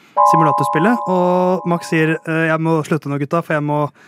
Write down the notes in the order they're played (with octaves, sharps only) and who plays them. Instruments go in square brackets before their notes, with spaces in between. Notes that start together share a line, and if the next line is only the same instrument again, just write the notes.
[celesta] D5 G#5 B5 C6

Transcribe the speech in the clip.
simulatorspillet. Og Max sier 'jeg må slutte nå, gutta, for jeg må